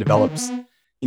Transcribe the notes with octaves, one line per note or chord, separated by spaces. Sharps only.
D3
C4
D#3
B3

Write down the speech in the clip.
develops, you